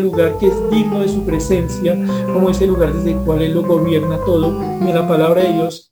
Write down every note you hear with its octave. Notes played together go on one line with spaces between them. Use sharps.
F#2 A4
G#1
A#4
G#3 A4
D#3 G#4
G#3 G4
G#1
C#2 B4
B2
G3
G3
B2 C5
G3 C5
B1 C#5
B1
C#5
G3
B1
B2
G3
D#3 C5
C5
G2 C#5
G1 C5
G2 B4
G#3 G4
D#3 F#4
F3 F4
F3
F3
G#3 F4